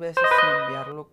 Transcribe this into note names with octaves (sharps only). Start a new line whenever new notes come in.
C5
D#5
B4
D#5